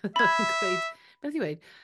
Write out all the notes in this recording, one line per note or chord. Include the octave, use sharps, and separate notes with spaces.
E5 B5 G#6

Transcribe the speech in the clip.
Oedd hi'n gweud, beth i weid?